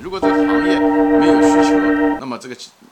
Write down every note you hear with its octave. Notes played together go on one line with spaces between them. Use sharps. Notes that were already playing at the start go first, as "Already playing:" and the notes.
D4 A#4 E5 G5 A#5